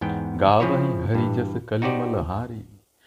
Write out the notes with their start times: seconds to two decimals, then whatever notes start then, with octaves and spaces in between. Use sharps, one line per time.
0.01 E2 G#2 B3 G5
0.60 C#3 F3 C4 E4 G#4 C#5
1.15 G2 E3
1.82 D#4 F#4 G4 C5 D5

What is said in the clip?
गावही हरि जस कलिमल हारी,